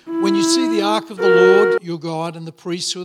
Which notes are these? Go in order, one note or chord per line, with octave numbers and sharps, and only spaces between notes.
E4
F#4 A#4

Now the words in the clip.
when you see the ark of the Lord your God and the priests who are